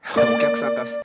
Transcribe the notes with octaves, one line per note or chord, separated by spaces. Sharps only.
A#3 D5